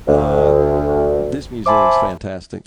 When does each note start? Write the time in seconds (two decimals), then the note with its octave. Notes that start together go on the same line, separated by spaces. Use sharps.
0.07 D2
1.66 C5 E5 G#5 A5 B5 D6